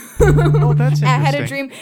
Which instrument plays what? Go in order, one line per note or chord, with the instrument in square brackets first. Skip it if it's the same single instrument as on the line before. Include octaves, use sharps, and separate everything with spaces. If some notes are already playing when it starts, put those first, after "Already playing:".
[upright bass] D3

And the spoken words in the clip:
Oh, that's I had a dream.